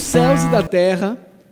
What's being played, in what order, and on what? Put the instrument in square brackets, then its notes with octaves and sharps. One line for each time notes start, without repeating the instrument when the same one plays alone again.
[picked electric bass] E3